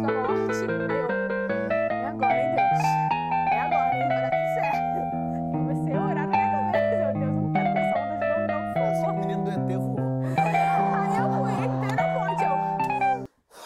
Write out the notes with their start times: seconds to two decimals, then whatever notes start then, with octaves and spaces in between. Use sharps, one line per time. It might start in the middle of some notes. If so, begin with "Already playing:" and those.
Already playing: A2
0.08 A4 B4
0.24 A#4
0.28 A2 G4 A4
0.49 A4 B4
0.68 E3 A#4 C5
0.80 C5
0.89 A4 B4
1.09 G3 A#4 C5
1.30 A#4 C5
1.49 A2 B4 C#5
1.70 D5 E5
1.90 A2 D#5 F5
2.23 G5
2.30 C3 E5 F#5
2.57 F5 G5
2.71 D#3
2.80 G#5
2.84 G5 A5
3.11 E2 G#5 A#5
3.31 G5 A5
3.47 G5
3.51 E2 F#5 G#5
3.71 F5 G5
3.92 C3 F#5
4.01 F5
4.10 E5 F#5
4.32 D#3 E5 F#5
4.63 G#5
4.73 E2 F5 G5
5.12 E2
5.54 D#3
5.94 G3
6.33 G#2 G5 A5
6.74 G#2 D5 E5
7.15 D#3
7.55 G3 F#5
7.65 F5
7.76 E5 F#5
7.95 G#2 D#5 F5
8.21 D5 E5
8.36 G#2
8.49 D#5 F5
8.75 E3 E5 F#5
9.17 G3
9.57 C3
9.97 C3
10.38 E3 G5
10.46 G#5
10.54 F5 G5
10.78 G3
11.18 C3
11.58 C3
11.98 E3 E5 F#5
12.28 A#5
12.38 G3 G5 A5
12.79 C3 A5
12.90 G#5
13.01 G5